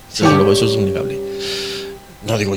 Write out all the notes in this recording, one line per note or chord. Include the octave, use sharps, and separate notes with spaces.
G2 C#4 G4